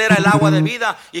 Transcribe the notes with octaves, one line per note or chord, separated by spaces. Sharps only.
F#3
E3
F#3
D3
D#3